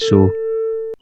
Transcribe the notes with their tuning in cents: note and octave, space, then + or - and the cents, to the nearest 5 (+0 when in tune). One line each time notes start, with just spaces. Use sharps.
A4 +25